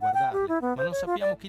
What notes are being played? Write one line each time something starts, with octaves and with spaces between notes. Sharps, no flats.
F#5
G5
G4
E4
B3
C5
C#5
F4
D5